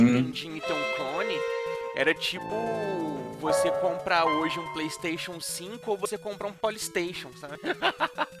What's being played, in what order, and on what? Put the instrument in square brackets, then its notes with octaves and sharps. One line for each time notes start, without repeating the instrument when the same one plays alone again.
[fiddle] C5 E5
A#4 C5
[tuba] A1 [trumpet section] C5 G5 A5
[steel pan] C#5 D#5 E5 F#5 A5
E5 A#5 C6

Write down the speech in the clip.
um Nintendinho e ter um clone, era tipo você comprar hoje um PlayStation 5 ou você comprar um Polystation, sabe?